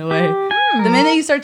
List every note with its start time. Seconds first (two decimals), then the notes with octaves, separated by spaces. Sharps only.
0.11 G4
0.51 G#5
0.79 A#4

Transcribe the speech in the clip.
a way. Hmm. The minute you start